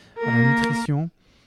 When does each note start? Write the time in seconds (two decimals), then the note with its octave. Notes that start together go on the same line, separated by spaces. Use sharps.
0.18 A#3 A#4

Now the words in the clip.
à la nutrition,